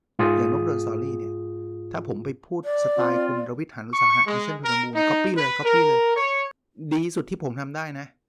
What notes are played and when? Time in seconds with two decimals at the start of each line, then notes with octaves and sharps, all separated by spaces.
0.19 G#2 F4 G#4 D#6
2.65 D5
2.97 C4 F4
3.93 C#6
4.27 G#3
4.64 A#4
4.95 D#4
5.37 B4
5.65 A#4
6.17 C#5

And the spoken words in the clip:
อย่างนพดล Story เนี่ย ถ้าผมไปพูดสไตล์คุณรวิศ หาญอุตสาหะ Mission To The Moon ก๊อปปี้เลยก๊อปปี้เลย ดีสุดที่ผมทำได้นะ